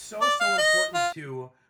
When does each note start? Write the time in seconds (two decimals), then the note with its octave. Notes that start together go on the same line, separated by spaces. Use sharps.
0.21 D5
0.41 F5
0.58 D#5
0.94 F4